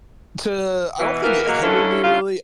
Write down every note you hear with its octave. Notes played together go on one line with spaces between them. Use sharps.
B2 E3
E3 A#3 B3 A#4
F#3 G#3 A#3
D3 A3 C#4 E4 A4
C#3 F4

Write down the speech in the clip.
To I don't think it hindered me really.